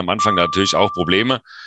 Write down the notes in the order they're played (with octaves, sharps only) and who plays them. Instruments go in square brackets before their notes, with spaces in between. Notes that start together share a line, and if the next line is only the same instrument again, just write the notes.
[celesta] D6